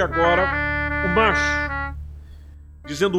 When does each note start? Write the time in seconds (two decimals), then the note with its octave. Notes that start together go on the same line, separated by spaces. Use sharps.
0.12 E4
0.25 D4
0.39 C#4
0.52 D4
0.90 D4
1.30 D4
1.68 C#4